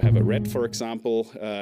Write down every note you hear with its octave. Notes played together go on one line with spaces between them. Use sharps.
A#2
A2
G#3